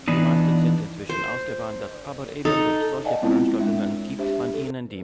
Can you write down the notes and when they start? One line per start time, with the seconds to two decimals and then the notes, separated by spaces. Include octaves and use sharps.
0.08 E3 B3 D4 D#4
1.09 C5
2.45 D#4 A4
3.05 D5 D#5 F5 F#5 G#5 A5
3.22 G#3 B3 C4 E4 F4
3.60 G#3 D4 E5
4.18 D4 G4 C5 E5
4.54 A4